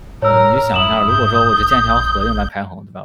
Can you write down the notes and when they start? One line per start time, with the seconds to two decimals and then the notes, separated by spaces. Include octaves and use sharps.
0.22 A2 A#4 C#5 E6
0.74 F#2 E4 D#6 E7 F#7
1.11 G#2 G6
1.59 A#1